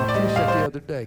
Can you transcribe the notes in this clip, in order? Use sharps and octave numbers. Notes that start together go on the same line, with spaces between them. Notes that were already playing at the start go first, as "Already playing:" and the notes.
Already playing: A2 C5
D5
G3 D#5
D#5
A2 F5
C5